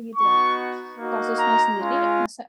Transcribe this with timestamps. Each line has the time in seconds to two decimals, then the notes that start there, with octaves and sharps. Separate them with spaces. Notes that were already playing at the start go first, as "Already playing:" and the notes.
0.16 B3 D#4 F#4 C#6
0.96 A#3 D#4 F#4
1.37 A#5
1.77 G#3 C#4 F4